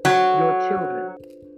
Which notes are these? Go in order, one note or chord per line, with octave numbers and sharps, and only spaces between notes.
F#3